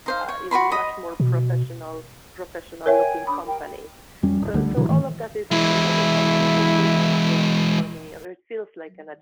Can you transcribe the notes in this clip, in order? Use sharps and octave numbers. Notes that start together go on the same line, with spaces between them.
D#4 C5 F5
C#5
F#4 B4 B5 C6
D#5 B5 D#6
B2
A#4 C#5 E5 G5 G#5
D4 B5 D6 D#6
G4 A#4 G5
F2 G3 C#4
D1
C#2 D3 G3 A3
B2 D3 E3 F#3
G#2 D#3 E3 A3
E3 G#3 E4